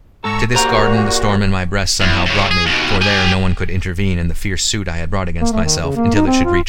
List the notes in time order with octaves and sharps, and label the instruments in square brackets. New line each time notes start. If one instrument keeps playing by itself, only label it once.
[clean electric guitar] G#2 A4 [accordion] A#5 C#6 E6
[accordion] A#2 A#3 F#4 [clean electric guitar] G4 C5 A#5
[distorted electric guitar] E2
A2 C#3
G#4
D#2 B2
G4 G#5
[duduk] A#3
A3
D#3
C#3
A#3
D#4
C4
F4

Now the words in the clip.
To this garden the storm in my breast somehow brought me, for there no one could intervene in the fierce suit I had brought against myself until it should reach